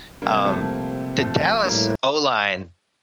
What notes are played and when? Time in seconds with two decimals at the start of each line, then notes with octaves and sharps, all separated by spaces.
0.22 C3 G3 A#3
0.45 F3 A3
1.18 F3 A3
1.65 A2 G3 A#3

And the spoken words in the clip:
um, the Dallas O line.